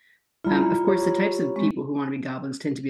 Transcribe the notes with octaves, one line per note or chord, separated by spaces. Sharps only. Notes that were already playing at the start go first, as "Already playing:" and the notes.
G3 E4 F4 A#5 B5
G4 C#5
G#3 C4 C#6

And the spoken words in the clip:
Um, of course, the types of people who want to be goblins tend to be